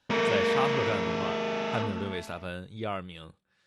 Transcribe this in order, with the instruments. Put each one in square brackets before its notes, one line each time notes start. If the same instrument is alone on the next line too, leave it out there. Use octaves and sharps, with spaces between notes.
[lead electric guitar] A3 A#4